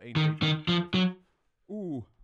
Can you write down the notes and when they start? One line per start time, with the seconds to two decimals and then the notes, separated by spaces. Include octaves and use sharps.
0.16 D#3
0.42 D#3
0.68 F3
0.94 F#3